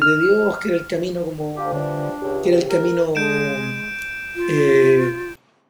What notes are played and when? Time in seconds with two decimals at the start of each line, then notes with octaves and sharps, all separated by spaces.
0.02 F6
1.57 F4 G4
1.72 D3 E3 F3 G3 D4
2.22 C#2 G4
2.70 A#4
3.15 G#3 G6 D7 E7
4.36 F4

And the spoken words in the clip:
de Dios, que era el camino como. que era el camino. eh,